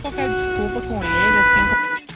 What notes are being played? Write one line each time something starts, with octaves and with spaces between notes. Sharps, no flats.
F#4
B4